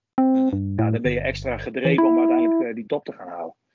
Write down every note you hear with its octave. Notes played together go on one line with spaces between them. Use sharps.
C4
G2
A2
G1
E3
E4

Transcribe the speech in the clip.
Mm-hmm. Ja, dan ben je extra gedreven om uiteindelijk uh, die top te gaan halen.